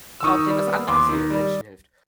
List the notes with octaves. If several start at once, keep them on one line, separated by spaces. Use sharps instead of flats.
E6
D#3 C#6 D#6
G3
B3
D#2 C6 D6
D#3
G3